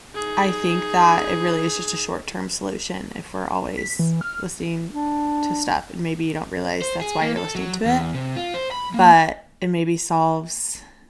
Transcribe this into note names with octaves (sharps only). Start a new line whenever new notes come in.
D#4 G#4
B6
E3
F6
D4
C5
G#4
A#3
A4
F#3
E2
C3
F4
C5
B5
A#3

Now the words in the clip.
I think that it really is just a short-term solution if we're always listening to stuff and maybe you don't realize that's why you're listening to it but it maybe solves